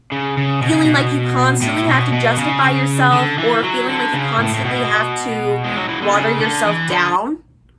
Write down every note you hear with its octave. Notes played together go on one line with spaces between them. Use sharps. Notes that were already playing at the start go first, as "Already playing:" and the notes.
C#3
C#3
B2
C#3
B2
A2
B2
B2
C#3
D3
E3
F#3
D3
C#3
A2
A2
B2
G#3
F#3
E3
D3
C#3
D3
E3
D3